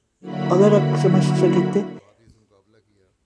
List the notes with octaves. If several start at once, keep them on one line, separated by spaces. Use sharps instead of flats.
D3 F#3 A#3 E4 F#4 B5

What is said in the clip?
alarak Damaskus'a gitti.